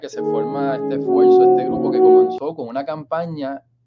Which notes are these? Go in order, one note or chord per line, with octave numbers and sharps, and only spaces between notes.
D#3 A#3 D#4 G#4
D#3 G#3 C#4
D#3 G#3 C#4
B2 A#3 C#4 F#4
C#3 F3 A#3 D#4
C#3 F3 A#3 D#4 F#4
F3 A#3 D#4 F#4